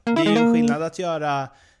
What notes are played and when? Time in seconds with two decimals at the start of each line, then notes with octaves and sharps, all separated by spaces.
0.07 A#3
0.16 E4
0.26 G#3
0.36 A#3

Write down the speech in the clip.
Det är ju skillnad att göra